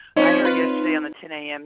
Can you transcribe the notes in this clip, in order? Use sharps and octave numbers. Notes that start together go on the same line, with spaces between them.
F3 C4 C#4 D#4
F4 B4